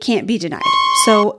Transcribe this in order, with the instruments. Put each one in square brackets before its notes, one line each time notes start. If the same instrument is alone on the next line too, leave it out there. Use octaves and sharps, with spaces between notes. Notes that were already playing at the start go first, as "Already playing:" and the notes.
[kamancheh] C6 C#6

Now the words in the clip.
can't be denied. So,